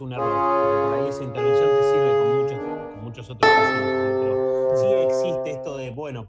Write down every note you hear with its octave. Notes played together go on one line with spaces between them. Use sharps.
C#3 C#4 F4 G#4
C#3 G#4
B2 D#3 D4
C3 A4